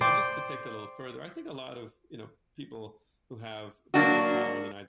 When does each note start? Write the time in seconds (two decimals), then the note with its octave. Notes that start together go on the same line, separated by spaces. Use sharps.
0.01 C5 D5 G5
3.94 F#3 A#3 D4 F#4